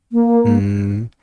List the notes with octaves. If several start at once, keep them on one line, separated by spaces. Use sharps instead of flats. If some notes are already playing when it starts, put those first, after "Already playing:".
A#3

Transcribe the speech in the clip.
嗯。